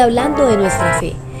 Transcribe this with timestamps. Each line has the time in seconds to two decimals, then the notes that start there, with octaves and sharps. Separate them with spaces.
0.17 D#3 A#3 C4 D4 G4 A4
0.33 G#4 A4 C#5 D#5
0.47 C#5 E5 F5
0.63 A#4 C5 G5 A5 C6
0.79 A#4 C5 E5 G#5 B5